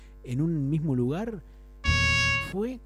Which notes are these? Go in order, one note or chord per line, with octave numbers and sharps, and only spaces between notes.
D#1 E2 C#5